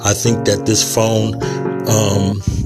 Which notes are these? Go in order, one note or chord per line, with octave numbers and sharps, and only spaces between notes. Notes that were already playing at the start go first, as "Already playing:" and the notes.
Already playing: A#2 A#3
A#2 C#3 A#3 C#4
A#2 A#3 C#4
C#3 F#3
C#3 F#3
C#3
A#2 C#3 A#3 C#4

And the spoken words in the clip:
I think that this phone, um,